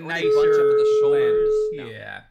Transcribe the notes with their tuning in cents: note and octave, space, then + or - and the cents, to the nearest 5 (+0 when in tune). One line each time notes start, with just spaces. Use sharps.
A4 -45